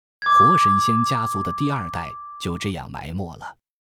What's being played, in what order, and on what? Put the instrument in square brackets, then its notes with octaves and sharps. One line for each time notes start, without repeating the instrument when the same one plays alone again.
[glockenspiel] D6 G#6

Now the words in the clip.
活神仙家族的第二代就这样埋没了。